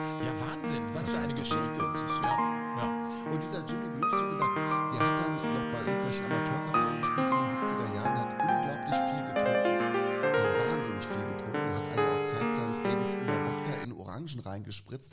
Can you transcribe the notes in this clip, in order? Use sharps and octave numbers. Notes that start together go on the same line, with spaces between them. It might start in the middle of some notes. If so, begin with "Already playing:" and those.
Already playing: D#3
D#3
A#3
A#3
D#3 D#6
D6
D#3
D6
G#5
A#5
A#3 C6
A#3
D#3
A#3
D#6
G3 D6
C6
D#3
D6
D#3 D6
A#3
G3
D#3
A#2 D#6
D6
C4
C6
G#3
A#2 G#5
G#5
A#2 G5
C4 F5
G#3 D5
C5
D5
F4
A#2
G4
D3 C5
A#4
G#4
A#4
A#3
G3
D3
D3 G#4
A#3
G3
D3